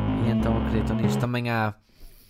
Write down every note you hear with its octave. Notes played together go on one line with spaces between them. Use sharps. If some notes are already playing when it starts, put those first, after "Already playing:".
Already playing: G#1 G#2
C4
A3
C2 C3
C3 G#3